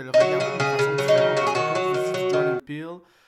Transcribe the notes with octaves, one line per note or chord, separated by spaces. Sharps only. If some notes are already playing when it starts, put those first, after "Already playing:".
D#4
F#3 F#4
C#3 G#4
C#3 G#4
C#3
F#3
D#4
C#3
F#3 F#4
G#4
D#3 F#4
F#3
D#3
F#3
D#3